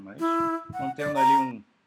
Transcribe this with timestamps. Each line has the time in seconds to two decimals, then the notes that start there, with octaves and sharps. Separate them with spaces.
0.19 E4
0.74 F#5
0.99 D5
1.16 A#5